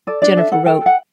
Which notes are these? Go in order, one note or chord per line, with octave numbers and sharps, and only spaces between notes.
A4 D5
D4 D5
A4 E5
A4 F#5
A4 G5
A4
F#5